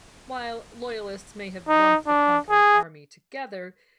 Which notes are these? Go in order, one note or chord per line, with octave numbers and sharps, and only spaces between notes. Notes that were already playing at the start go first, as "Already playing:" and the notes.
D#4
D4
G#4